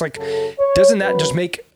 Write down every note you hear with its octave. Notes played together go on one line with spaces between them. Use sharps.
F#2 C#3 F#3 A4
C#5
F#2 F#3 B4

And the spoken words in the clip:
like, doesn't that just make